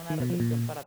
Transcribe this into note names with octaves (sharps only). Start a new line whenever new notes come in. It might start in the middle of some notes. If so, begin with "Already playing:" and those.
D#3
B2
F3
A#2